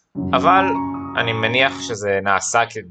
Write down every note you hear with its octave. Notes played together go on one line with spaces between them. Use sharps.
F#2 C#3 F#3
G#5
A#5
C#6
D#6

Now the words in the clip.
אבל אני מניח שזה נעשה כ...